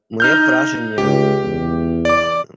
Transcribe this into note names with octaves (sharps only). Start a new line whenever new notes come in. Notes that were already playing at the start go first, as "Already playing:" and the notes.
D#4 F6 G6
C#2 G4
E2
D5 D6